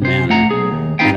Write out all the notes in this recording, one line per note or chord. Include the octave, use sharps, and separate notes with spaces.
C3 C5
A3 F#5 A#5
B1 G#4
D#2
C4 D#4 F4 B4 F5 G5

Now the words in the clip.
manner and